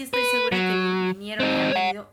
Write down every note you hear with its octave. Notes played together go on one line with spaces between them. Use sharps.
B4
F#3
C4 D#4
C#5 F#5